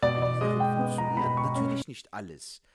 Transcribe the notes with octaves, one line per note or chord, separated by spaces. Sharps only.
B2 D5
D5
G#3 D#5
G5
B3
A#5
B2 B5
C#6
C#4